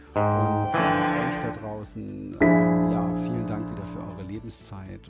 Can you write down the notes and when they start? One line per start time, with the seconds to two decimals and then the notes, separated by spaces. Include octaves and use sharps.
0.16 G#2 G5
0.74 D3 E3 F3
2.41 A#1 D4 E4 G#4 B6